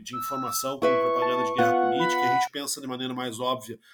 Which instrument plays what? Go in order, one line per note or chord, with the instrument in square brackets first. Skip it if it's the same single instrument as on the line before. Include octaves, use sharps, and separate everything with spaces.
[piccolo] E6
[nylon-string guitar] E4 B4 E5 [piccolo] C#6
[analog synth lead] A5
[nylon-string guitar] B3 F4 [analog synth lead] F#5
[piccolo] B5